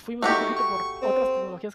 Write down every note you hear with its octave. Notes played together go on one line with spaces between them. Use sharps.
A3 D#4 F#4 G4
C#6
C4